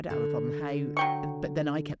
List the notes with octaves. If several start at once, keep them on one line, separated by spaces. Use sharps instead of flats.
D3
F#3 G5 C#6